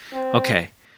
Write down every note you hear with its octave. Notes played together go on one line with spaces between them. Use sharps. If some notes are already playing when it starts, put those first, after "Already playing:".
C4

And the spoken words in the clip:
Okay.